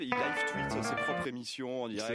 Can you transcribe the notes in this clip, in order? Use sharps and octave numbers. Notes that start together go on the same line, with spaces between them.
B3
D4
A4
C#2
A2
A#3
D5
F3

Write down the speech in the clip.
Il live tweet ses propres émissions en direct.